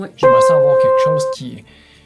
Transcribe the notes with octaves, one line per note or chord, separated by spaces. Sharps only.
C5